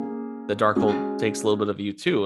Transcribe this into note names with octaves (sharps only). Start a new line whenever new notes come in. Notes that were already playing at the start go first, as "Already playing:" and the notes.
Already playing: A#3 C#4 G#4
G#3 C#4 F#4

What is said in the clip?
the Darkhold takes a little bit of you too.